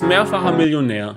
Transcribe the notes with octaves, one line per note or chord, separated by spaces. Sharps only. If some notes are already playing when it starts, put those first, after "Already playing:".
Already playing: F#2 C#3 F#3 C#4 G#4
C#3 G#3 B3 F#4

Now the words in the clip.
mehrfacher Millionär.